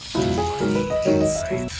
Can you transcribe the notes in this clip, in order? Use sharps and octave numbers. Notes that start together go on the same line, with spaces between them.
C#2 B2 F#3 E4
G#4
G#2 D#3 F#3 A#4
B4
D#5
G#2 D#3 F#3 C#5
D#5
E5
B2 F#3